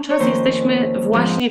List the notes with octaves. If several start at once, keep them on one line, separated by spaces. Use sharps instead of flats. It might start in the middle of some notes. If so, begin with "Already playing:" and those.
C#5
F2 D#3 A#3 C#4 C5
G#2 F3 C4